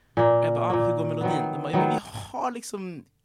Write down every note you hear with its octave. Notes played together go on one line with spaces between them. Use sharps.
A#2 A#3
A#2 A#3
D#3 F#3 B3
D#3 F#3 B3